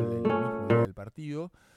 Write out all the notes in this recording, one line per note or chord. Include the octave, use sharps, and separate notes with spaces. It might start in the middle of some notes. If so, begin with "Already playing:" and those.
Already playing: A#2
A3 C#4
A#2